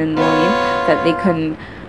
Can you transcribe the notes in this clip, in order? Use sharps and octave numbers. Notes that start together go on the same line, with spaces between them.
B3 F4 C#5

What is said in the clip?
annoying that they couldn't